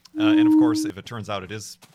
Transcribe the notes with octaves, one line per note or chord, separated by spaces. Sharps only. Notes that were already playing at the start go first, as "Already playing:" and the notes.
D#4